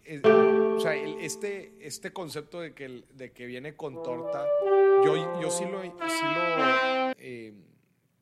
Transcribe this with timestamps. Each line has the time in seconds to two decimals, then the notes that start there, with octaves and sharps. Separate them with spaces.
0.24 A3 G4
3.93 E3
4.24 D5
4.62 G4
5.10 F3
5.42 F3
5.99 E4
6.56 C4